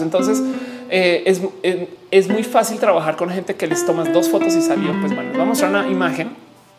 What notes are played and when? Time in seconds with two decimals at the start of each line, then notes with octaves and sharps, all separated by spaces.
0.19 C4
0.54 B3
2.30 B3
3.71 F4
4.05 E4
4.41 E4
4.76 G3
4.84 F3
4.93 G3
5.11 B3
5.34 C4
5.58 D4
5.81 C4